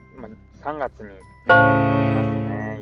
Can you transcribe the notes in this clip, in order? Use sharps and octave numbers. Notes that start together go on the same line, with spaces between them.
A2 C#3 C5 F5 A5 C#6